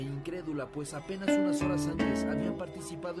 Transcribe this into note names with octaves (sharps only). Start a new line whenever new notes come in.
D4
D3
A3 C#4 D#4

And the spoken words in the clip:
incrédula, pues apenas unas horas antes habían participado